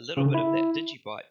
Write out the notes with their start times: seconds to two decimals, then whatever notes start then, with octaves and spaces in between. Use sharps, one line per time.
0.17 C#3
0.26 D3
0.34 E4